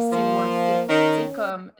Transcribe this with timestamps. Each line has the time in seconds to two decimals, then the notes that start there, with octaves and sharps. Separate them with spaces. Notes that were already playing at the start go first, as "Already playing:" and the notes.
Already playing: A#3
0.11 F3
0.88 D#3 C#4